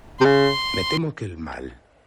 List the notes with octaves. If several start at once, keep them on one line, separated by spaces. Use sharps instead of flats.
C3
C#3 C6